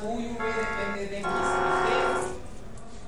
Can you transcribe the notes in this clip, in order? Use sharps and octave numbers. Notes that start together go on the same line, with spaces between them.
A4 C#5 F5
A1 C3 C#4 F4 F#4 C#6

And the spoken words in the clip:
u y v dependen de x y t.